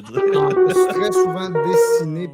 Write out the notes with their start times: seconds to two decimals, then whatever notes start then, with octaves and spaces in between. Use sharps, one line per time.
0.17 G4
0.36 G4
0.56 F#4
0.76 F#4
0.95 F#4
1.15 F#4
1.55 A#4
1.74 A#4